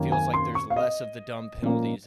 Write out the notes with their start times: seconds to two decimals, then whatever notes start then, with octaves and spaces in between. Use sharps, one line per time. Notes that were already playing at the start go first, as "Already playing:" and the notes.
Already playing: F#2 D#3 A#3 C#4
0.12 G#5
0.34 C6
0.55 C#6
0.70 F5
0.76 D#5
1.63 A#2 F3 A#3 C#4